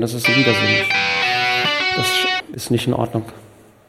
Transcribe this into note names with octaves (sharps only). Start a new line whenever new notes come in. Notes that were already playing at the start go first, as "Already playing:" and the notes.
G4 D5
B4 G5
B3 F#4
D4
F#4